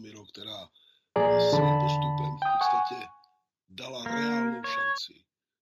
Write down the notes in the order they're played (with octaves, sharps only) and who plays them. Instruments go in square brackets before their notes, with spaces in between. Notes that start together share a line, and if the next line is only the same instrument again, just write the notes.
[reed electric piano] A#2 F3 G#4 D5 A#5
E2 D3 A5 B5
G5 D#6
F#5 G#5 C#6
[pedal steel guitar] A#3
C#5